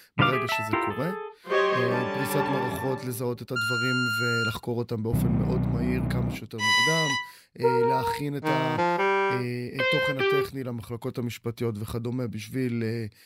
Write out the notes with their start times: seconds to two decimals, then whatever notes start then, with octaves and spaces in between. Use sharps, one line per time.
0.19 D3 G3 D#4 F5 D6
0.32 G4 G#4 E5
0.49 E5 A5
0.73 E4 F4 G4 A4 A#4
0.90 G#4 A4
1.48 F#3 G4 C5 C#5 D#5 C6
1.89 D3 G3 C#4 A5
3.56 F6
5.12 C2 B2 D#3 F#3
6.60 B5
7.64 A#4
8.44 D#3
8.78 F3
8.98 G3
9.80 C5
10.20 G4